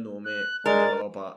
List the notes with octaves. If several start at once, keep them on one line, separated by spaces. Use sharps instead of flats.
F#6
G#3 A#4 D5 A6